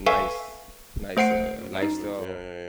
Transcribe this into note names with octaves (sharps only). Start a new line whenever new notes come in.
A4 B4 E5 F5 G#5 C#6
A3 C5 F#5 C7 D7
D#4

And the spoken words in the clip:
nice, nice uh, lifestyle. yeah, yeah, yeah.